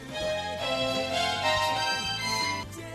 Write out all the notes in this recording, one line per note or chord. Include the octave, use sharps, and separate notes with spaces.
D#5 G#5
C4 E5 E6
F5 F#5 G#5 C6 F6 G6
D#5 G5 A#5 C6 E6
G5 E6 G6
A3 B5 C7